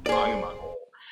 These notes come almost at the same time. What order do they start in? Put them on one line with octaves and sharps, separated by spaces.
D5 G#4 C5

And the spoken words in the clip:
mange, mange år.